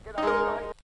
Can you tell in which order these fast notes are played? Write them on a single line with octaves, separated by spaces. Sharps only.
D#4 G#3 A#4